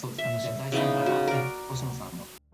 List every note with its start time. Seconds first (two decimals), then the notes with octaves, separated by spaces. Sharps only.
0.18 E5
0.72 C#3 E3 B3 D#4
1.06 F#4
1.28 A#4 D5